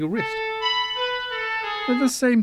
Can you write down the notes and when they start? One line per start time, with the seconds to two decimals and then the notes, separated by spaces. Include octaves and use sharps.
0.16 A4
0.61 B5
0.97 B4
1.31 A4
1.63 G#4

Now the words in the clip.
your wrist. They're the same